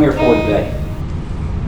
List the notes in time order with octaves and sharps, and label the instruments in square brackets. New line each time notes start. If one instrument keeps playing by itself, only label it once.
[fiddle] D#4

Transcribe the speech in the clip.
here for today?